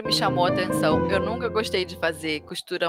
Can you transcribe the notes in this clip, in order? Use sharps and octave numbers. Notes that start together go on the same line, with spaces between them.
D#3 C5
C3 C5
G#2 D5
D#3 C5
F2 B4
C5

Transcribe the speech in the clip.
me chamou a atenção. Eu nunca gostei de fazer costura